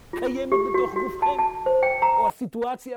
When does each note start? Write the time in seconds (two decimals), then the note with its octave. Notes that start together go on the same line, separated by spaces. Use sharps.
0.13 F4
0.52 G4
0.74 F#4
0.96 F#4
1.22 A5
1.39 A5
1.66 C5
1.83 G5
2.02 A#5